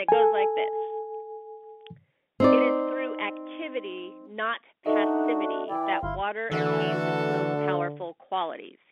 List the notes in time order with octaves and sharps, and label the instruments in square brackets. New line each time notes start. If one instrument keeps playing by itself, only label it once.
[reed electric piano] A4 G#5
[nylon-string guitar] C4 D#4 D5
[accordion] D4 F#4 [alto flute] D#4 [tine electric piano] A4 D#5 E5
[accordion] E3 E4 D5 [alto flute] G5
[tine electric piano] G1 [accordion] E4 F5 C6
[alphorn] D3 [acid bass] E3 [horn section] A3 F#4 A4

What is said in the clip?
it goes like this it is through activity, not passivity, that water attains its most powerful qualities